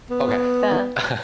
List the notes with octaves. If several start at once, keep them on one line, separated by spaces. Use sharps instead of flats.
B3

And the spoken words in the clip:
，OK。但